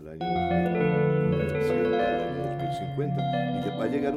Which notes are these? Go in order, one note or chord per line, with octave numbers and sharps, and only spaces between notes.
F3 F#5
F2 F5
F3 D5
A3 B4
A4
D3 B4
A3
A3
F2
C#5
G#3 B4
B3 A4
F4 B4
B3 C#5
F5
F4 D5
F4
C#3
C#3
C#3 F5
C#3
C#3
F3
B3 F5
B3 D5
B3 F5
B3 F5
D4
D4